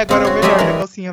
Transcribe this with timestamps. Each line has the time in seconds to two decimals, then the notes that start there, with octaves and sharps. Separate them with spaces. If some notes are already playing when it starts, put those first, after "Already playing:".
0.09 C#3 C4 C5
0.25 F#4 C#5
0.42 F#3 G#3 G4 G#4 D5 E5
0.58 E3 A#4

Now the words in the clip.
agora é o melhor da calcinha.